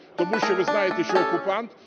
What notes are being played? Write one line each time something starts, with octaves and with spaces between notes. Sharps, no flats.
D4
B4
A3 G#4 A#4
D4
A3
G#4
C#4 G4 A4